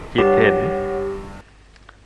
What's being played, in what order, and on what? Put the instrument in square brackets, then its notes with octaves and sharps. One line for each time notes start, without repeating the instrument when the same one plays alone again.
[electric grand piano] G2 C7 E7 [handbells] G4 [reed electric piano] C#5 F#5